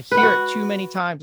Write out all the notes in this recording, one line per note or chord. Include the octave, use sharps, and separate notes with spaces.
B4
F#5
F#4